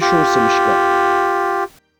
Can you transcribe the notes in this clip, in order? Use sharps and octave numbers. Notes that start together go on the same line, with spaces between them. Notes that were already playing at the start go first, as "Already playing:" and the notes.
F4 G4